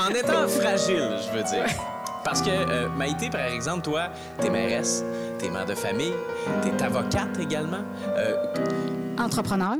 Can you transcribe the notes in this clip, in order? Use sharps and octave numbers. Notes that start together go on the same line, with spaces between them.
A#2 G3 A#3 C#5
D5
D#5
E5
E5
F#5
F5
B5
C6
E2 C3 E3 D6
D6
C#6
G5
D#5
A#2 F3 A#3 C#5
C5
B4
B4
A#4
A#4
B4
A#4
G2 D#3 G#3 B3 B4
B4
C5
D5
D5
C3 E3 G3 B3 D#5